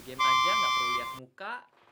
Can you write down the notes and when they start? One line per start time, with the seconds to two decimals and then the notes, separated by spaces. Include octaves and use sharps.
0.19 C6 D6